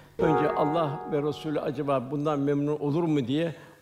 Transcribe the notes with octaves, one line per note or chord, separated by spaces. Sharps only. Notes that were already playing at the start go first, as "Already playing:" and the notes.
F#4 G#4 A#4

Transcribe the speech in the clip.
önce Allah ve Resulü acaba bundan memnun olur mu diye